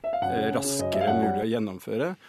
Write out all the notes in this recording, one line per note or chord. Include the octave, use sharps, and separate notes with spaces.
E5
F5
F#2 F#5
C#3
C#3
C#3
F#2 D#5
G3 E5
F5
F#2 F#5
G3 F#5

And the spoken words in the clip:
eh raskere mulig å gjennomføre.